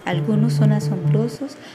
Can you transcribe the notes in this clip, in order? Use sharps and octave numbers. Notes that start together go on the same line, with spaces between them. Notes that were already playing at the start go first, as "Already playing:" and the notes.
D3
D3
D3
D3
D3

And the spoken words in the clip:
Algunos son asombrosos,